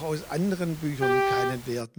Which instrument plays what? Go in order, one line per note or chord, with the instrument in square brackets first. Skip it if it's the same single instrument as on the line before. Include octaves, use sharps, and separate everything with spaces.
[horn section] G4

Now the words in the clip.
aus anderen Büchern keinen Wert